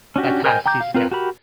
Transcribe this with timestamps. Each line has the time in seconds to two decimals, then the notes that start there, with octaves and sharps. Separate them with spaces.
0.16 C#4 D4 F#4 G4
0.44 A#4 C5 D#5 G5 G#5
0.66 G5 A#5 D6 G6
0.81 F5
0.94 C4 F4 A#4 B4
1.12 F#4 G4 A#4 B5